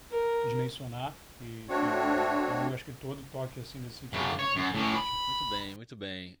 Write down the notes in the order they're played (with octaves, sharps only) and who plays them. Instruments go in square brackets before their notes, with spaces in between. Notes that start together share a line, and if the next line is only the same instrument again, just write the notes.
[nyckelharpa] A#4
[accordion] A3 C4 D4 F#4 C#5
[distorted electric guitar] F#2 C#3
C#5
F#2
A2 C#4
B5